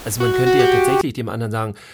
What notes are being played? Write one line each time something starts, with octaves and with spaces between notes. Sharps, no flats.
F#4
F#4
F#4
G4
F#4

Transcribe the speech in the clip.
Also man könnte ja tatsächlich dem anderen sagen,